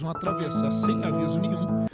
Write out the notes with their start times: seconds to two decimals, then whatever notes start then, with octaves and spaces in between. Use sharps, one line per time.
0.15 E6
0.27 E3 D#6
0.54 A2
0.83 A2 D#6
1.11 E3
1.40 E3
1.68 A2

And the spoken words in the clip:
vão atravessar sem aviso nenhum